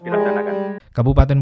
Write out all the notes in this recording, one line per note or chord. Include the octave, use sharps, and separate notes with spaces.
F3
G3 G#3
G3